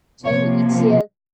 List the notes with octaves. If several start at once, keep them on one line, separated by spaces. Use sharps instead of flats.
C3 F3 A#3 C#5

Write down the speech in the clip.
乘以一千，